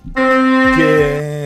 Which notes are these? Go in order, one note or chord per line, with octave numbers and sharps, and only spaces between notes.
C4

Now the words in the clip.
Και